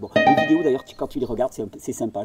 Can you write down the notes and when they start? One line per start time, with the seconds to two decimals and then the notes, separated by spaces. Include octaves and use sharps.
0.16 D#5
0.27 G5
0.37 D#5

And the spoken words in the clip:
Les vidéos, d'ailleurs, quand tu les regardes, c'est sympa.